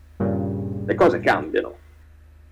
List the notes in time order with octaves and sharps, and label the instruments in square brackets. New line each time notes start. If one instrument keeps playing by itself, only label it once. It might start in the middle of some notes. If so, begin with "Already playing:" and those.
[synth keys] G2 A#2 C#3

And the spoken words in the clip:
Le cose cambiano.